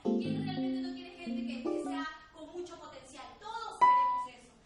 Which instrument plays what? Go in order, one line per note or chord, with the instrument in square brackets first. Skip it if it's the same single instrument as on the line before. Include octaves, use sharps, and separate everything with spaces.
[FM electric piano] G#3 A#3 C4 F4 G4 A4
G#2 D#3 G#3 A3 C4
C4
A#3 C4
D#4 F4 G4 G#4 D5 D6
C#4 F#5
[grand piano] B5